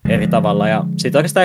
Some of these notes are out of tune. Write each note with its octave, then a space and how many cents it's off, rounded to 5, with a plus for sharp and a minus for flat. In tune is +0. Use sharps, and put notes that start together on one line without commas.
D3 +0 F3 +0 G#3 +0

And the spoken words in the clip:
eri tavalla. Ja sitten oikeastaan